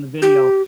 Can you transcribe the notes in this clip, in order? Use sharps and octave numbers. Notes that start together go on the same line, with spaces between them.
G4